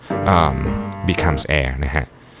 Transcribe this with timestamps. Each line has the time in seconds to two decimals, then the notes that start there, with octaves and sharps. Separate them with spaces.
0.10 G2 D3 G3 A#3 D4
0.64 G#2 G3 A#3
1.17 D#3 A#3 D#4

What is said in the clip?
um, becomes air นะฮะ